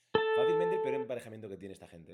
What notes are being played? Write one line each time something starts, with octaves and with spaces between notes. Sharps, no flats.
A4 A5